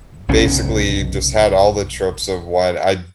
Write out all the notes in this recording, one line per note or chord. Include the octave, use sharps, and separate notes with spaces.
F#1 B1 C3 C#4